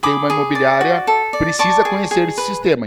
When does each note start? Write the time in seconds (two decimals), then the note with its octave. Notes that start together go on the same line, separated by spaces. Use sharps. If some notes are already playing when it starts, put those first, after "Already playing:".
0.03 G#4 B5 D6
0.30 G#4
0.55 D5
0.81 F#4
1.07 A4
1.33 D5
1.59 D5 A5 C#6
1.85 G#4
2.11 G#4
2.38 B4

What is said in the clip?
tem uma imobiliária, precisa conhecer esse sistema.